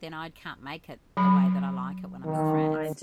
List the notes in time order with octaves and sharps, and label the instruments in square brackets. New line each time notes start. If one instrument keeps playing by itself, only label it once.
[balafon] F#3 B5
[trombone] D#3